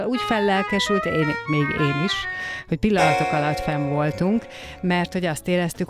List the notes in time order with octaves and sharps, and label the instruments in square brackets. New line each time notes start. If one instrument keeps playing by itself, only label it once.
[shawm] G#4
A5
G#4
B4
D#5
E5
A#4
C#6
D#4
F4
G4
F#4
[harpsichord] C#4 F4 F#4 A#4 C5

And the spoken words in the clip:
úgy fellelkesült, én, még én is, hogy pillanatok alatt fenn voltunk, mert hogy azt éreztük,